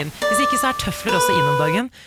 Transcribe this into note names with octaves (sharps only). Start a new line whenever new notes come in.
D5
B4